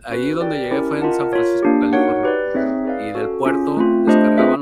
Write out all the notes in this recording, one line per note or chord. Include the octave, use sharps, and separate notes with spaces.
C#4 F#4 B4
G4 A#4 D5 G5
C#4 E4 G4 A#4
F4 A#4 D#5 F#5 A5
F4 A#4 C#5
A#3 D4 G4
D#4 F#4 A#4 C#5 F#5
G4 B4 D5
C4 D#4 G#4 C#5 E5
G#4 B4 D5 F5
C#4 F#4 A4
C#4 F4 G#4
A3 C4 F4
A3 D4 G4 C5 D#5
C4 F4 G#4 B4 E5